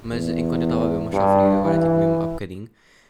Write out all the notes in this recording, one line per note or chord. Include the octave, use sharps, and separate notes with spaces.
E2
G2
E3